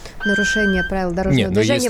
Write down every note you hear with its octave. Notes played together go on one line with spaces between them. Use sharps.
G6